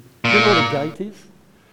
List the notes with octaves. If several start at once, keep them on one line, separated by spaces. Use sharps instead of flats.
A#2